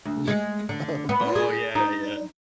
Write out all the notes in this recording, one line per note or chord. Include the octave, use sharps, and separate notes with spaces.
D2
G#3
D3
B3
G#4
D#4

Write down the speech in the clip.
um, Oh yeah, yeah.